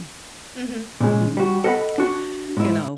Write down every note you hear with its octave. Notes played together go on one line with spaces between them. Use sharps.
A#2 C#3 G#3
G3 F#4
A4 D#5 F#5 G#5 B5
D4 F#4
G#2 E4